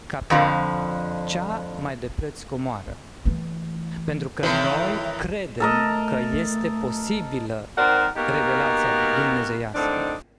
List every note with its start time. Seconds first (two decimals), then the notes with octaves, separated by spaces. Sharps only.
0.30 F2 D3 F3
3.25 E3 A3
4.43 A2 D#3 E3
5.60 A3 A4 A#4 D#5
7.78 D#3 C4 A#4 C5 D5 F#5
8.16 A#3 B3 D#4 F#4 G4 A#4
9.75 A2 D3 D#3 C4 D4 D#4